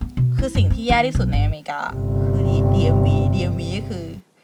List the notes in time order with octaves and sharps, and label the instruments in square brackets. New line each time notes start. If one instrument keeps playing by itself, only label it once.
[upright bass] B3
B2
E4
F#2
C4
D#3
B1
G1
[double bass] G1 C3